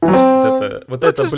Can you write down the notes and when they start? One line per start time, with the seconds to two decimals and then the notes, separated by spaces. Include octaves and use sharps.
0.02 E3
0.08 F#3
0.13 C4